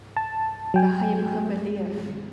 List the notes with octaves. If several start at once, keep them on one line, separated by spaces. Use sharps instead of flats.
A5
F#3 G5 G#5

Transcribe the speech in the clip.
Dan gaan jy begin beleef